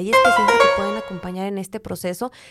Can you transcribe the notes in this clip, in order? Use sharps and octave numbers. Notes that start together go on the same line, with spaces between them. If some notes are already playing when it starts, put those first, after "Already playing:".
C5
F5
B5
A#4
C#5